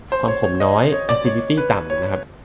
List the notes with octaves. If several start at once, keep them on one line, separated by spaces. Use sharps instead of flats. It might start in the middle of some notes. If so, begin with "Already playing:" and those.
C5
C#5
C#5
D#5
C#5
D5
C#5
B4
C#5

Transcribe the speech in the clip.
ความขมน้อย acidity ต่ำนะครับ